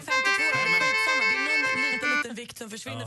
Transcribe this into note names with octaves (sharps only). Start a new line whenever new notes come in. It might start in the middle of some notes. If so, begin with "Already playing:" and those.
C5
G4
A4
C5
A4
C5
A4
C5
A4
G4
A4
C5
A4
D4